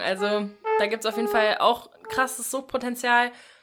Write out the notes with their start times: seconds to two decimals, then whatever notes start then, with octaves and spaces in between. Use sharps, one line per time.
0.18 G#4
0.65 A4
1.12 G#4
2.06 A4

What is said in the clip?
Also, da gibt's auf jeden Fall auch krasses Suchtpotenzial.